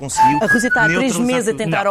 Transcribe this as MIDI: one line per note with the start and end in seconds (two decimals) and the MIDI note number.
0.17 0.38 81
0.46 0.66 92
0.70 0.97 90